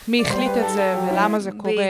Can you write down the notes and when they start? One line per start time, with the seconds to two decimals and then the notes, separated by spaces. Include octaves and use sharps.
0.19 D5
0.30 G3 C5
0.46 B4
0.62 A4
0.78 A4
0.94 F#3 G4
1.10 E4